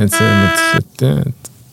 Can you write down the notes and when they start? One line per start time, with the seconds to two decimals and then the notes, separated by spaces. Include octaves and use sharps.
0.13 E4
0.57 E4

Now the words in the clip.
et selles mõttes, et et